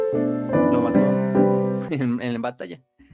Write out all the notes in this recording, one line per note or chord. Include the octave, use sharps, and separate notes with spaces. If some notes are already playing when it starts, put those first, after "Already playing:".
Already playing: A4 C5
B2 A3 D4
C5
F#2 E3 B3 D4 B4 D5
C3 G3 C4
C3 G3 C4 G4 B4